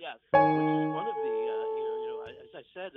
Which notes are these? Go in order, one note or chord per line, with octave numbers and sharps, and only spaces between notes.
D#3 C#5 G#5
A4